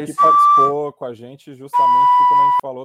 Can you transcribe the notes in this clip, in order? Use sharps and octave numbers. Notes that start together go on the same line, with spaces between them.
D6
B5